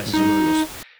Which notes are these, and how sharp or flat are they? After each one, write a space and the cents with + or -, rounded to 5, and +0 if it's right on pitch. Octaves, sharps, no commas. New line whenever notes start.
D#4 +10